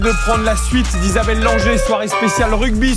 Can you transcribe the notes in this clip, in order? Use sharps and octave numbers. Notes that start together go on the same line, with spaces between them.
G#5 D#6 F6
D6
D#5
C5 C#5
G4 D5 B5 C#6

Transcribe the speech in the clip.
de prendre la suite d'Isabelle Langer, soirée spéciale rugby